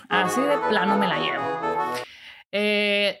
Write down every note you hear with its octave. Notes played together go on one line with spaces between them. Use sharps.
G#2 G#4
F#4
E3 G#4
A4
E2 B4
A4
C#3 E3 A4
G#4
E2 F#4
C#3 E3 G#4
E2 A4
F#4
B2